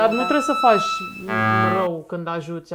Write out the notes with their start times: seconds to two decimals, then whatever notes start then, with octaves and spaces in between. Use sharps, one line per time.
0.11 E6
1.27 A2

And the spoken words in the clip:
Dar da. nu trebuie să faci rău când ajuți.